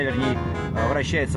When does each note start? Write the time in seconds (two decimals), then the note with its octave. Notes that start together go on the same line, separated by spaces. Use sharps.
0.08 C#3 B3 F#5
0.22 G#3 D#4 F4
0.34 E2 F4
0.54 F3 G#3 B3 C4 E4
0.76 D3 E3 A#3 D4 A4 C5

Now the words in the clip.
вернее, вращается